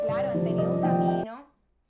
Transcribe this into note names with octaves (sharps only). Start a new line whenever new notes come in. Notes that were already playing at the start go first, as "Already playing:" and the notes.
Already playing: D5
C2
C3 F3
C2 D#5
C3 F3 G5
G5